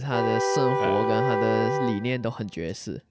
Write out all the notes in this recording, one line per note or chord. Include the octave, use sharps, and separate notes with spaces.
G4 B4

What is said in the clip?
他的生活哎跟他的理念都很爵士。